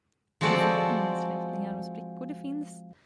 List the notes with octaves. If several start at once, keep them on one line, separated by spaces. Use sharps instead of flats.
F3 G#3 C4 F#4 A4 D5